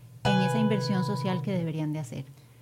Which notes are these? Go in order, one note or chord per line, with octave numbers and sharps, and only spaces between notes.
C3 D#3 B4 G#5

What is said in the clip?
en esa inversión social que deberían de hacer.